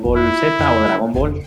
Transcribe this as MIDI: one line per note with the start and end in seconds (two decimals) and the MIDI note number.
0.16 0.97 64